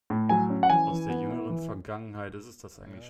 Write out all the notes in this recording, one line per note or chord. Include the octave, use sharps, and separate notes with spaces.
A2
F#3 G#5
C#4
F#5
E3 G#5
E3
B3
E4
E3